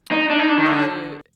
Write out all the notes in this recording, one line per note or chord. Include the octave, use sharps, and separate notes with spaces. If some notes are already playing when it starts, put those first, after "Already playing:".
D#4
D4
D#4
D4
D#3
D3